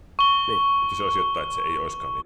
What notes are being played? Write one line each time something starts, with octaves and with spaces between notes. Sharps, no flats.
C#6 G7